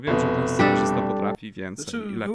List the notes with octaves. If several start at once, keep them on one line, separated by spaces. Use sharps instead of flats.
F1 B2
G3 D4 A4